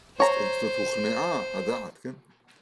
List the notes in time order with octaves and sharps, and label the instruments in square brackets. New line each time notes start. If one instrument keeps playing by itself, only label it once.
[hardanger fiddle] C5 [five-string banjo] C#5 A#5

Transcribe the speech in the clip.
אז זאת אומרת, הוכנעה הדעת, כן?